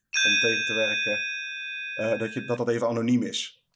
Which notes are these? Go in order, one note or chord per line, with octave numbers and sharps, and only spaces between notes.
G6 G#6 D#7 E7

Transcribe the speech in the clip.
om tegen te werken, dat, je, dat dat even anoniem is.